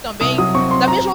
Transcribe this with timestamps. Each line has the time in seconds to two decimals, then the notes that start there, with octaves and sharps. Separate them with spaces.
0.21 C2 D#6
0.38 F#3 D#6
0.54 C4 C#6
0.71 C4 C6
0.88 A#5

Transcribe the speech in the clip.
também. Da mesma